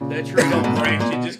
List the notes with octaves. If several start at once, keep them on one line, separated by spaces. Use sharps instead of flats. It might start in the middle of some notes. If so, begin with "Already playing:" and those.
Already playing: A#2 C#3
C#3
G#2 B2
G#2 B2
A#2
F#2
G#2
A#2
B2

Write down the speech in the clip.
that, that tree don't branch. It just